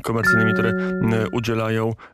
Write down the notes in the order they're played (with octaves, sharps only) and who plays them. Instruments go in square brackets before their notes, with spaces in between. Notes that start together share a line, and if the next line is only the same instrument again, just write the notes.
[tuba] F#3 [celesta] F6 A6